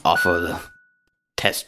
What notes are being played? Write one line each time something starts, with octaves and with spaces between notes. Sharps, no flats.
F#6